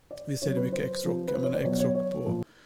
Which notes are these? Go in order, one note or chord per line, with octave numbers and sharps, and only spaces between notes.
D5
C#3 F#3 C#5
B4
C5
C3 F3
B4
C5
C#5
D5
B2 F#3 C#5
C#5
C#5
A#2 F3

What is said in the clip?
Vi ser det mycket X-rock, jag menar X-rock på